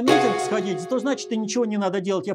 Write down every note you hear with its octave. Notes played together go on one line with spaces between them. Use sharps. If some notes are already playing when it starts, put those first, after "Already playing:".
F#4 G#4 F5 F#5